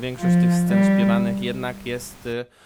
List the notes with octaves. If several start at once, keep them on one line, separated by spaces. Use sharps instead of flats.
F3
G3